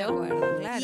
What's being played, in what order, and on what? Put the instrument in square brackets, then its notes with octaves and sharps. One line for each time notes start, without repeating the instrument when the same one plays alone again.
[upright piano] F3 C4 A#4
A#4
C5
D#3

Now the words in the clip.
me acuerdo, claro.